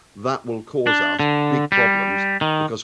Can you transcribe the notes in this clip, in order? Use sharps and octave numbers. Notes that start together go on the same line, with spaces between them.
D4
D3
G3
D#3